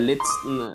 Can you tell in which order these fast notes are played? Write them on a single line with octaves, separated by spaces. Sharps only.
C6 D6 D#6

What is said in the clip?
letzten